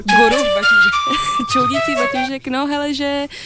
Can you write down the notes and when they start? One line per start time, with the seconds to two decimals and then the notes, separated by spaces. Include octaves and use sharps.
0.08 G#5
0.31 D5
0.62 F6
0.93 D6
1.50 D#6
1.73 E5
1.97 C#5
2.15 G5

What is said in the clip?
guru. baťužek? čoudící baťužek, no hele, že